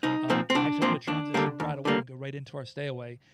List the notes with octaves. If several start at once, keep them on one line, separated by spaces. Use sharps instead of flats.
C2 D#4
A#2 F3 C4
C4
C2 D4
A#2 F3 C4
D#2 D4
D3 G3 A#3
D#2
D3 G3 A#3